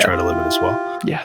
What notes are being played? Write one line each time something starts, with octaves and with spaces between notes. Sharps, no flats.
E4 F4 G4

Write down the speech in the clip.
try to live it as well. Yeah.